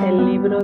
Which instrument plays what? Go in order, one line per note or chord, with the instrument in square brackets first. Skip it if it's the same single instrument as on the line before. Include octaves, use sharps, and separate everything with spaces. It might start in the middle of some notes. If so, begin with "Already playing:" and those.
Already playing: [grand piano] G3
B3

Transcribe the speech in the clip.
el libro